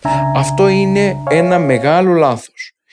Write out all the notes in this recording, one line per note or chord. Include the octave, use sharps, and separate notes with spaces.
C2 C#3 D4 E5 G#5 A#5
C#5 E5 F5 G#5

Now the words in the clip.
Αυτό είναι ένα μεγάλο λάθος.